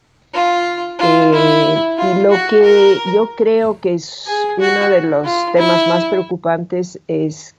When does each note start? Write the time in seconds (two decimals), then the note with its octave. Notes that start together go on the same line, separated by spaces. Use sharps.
0.34 F4
0.99 F4
1.32 E4
1.97 F4
2.30 F#4
2.63 A#4
4.26 G#4
4.60 F#4
5.24 F4
5.57 E4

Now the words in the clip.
Eh, y lo que yo creo que es uno de los temas más preocupantes es